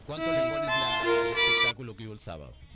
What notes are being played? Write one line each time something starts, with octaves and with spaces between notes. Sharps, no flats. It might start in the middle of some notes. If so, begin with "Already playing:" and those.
E4
A5 C6
F4 A#4
B5 D6